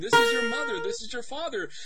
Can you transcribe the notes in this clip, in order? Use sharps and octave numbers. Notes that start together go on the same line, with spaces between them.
A#4